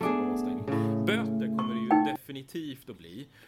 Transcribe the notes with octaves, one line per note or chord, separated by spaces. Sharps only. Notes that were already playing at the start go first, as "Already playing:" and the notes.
A3 B3 D4 G#4
A2 C#3 A3
C#6
D#4 G5